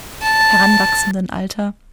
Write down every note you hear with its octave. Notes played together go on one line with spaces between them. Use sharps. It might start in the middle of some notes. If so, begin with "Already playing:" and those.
A5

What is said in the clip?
heranwachsenden Alter.